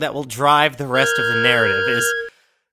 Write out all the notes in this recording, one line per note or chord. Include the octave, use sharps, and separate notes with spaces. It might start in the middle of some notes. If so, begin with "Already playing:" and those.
A#4 F6 G6 G#6